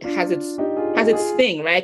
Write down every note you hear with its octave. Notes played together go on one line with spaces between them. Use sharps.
D4 F4
D#4 G4
F4 G#4
D#4 G4
F4 G#4